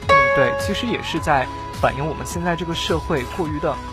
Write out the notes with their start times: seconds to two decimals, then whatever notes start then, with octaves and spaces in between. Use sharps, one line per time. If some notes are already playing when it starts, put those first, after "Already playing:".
0.09 C#5 C#6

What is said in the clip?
嗯，对，其实也是在反映我们现在这个社会过于的